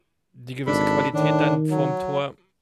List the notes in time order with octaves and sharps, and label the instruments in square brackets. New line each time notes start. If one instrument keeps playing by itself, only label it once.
[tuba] G#1 [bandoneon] D4 A4 B5
[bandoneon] A2 D4 [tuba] D#3
[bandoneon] F#3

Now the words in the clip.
die gewisse Qualität dann vorm Tor